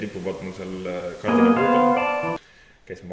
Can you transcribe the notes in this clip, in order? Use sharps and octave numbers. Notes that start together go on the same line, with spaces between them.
A#3 B3 G#4 D#5
B3 C5 F5
D5 A5
E3